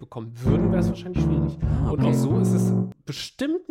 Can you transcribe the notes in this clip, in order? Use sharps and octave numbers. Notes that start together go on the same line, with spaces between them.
G#1 A2 C#3 F3
D2 E3
G#1 D2
C3 A3
A#2 F#3